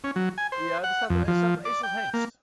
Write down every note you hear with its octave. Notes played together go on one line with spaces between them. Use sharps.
C#4
F#3
G#5
C5
F#5
F2
F3
D5
G5
A#3